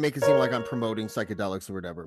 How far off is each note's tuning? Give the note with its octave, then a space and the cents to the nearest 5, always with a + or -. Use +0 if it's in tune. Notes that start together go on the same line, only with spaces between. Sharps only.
A#4 +0 C#5 +0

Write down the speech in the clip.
make it seem like I'm promoting psychedelics or whatever.